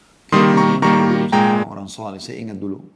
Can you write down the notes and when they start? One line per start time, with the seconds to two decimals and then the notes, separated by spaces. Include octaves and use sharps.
0.32 D#3 G3 A#3 C6 D#6
0.57 A#5 C#6
0.82 D#3 G3 A#3 A#5 C#6
1.32 A#2 G#3 G5 A#5